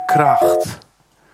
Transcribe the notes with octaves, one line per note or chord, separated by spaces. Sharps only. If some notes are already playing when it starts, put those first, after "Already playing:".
Already playing: F#5
F#5
F5
F4 A4 C5 D#5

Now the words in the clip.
kracht.